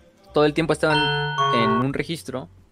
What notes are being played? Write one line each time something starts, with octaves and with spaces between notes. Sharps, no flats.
D3 A#5 F#6 G7
C#3 C#6
C3